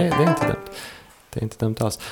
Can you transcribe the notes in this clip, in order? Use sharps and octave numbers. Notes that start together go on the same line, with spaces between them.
D3 G4
E4
G3 D4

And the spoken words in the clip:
det, det är inte dumt. Det är inte dumt alls.